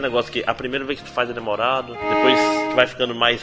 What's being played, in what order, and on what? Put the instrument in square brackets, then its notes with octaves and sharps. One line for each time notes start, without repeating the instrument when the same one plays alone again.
[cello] D#4 G#4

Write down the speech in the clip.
negócio que a primeira vez que tu faz é demorado, depois tu vai ficando mais